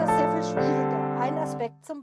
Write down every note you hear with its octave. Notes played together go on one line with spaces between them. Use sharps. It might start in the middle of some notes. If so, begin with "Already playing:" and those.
Already playing: A2 F3 D4
A4 A5
D3 G3 C4